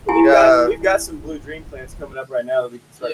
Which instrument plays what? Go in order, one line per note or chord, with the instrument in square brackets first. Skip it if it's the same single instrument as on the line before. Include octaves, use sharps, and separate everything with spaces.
[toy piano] E4 G4 G#5